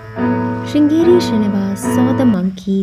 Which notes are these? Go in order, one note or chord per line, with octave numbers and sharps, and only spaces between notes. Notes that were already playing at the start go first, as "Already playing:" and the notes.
Already playing: A2
A2 F#3 B3
A2 F#3 B3
A2 F#3 B3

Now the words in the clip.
Shringeri Srinivas saw the monkey